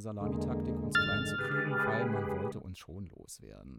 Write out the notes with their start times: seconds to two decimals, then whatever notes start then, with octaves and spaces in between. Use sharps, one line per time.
0.21 E2 D3 G#3 A#3
0.95 G#1 F2 F6 A6
1.38 C#3 G#3 G4 G#4 B4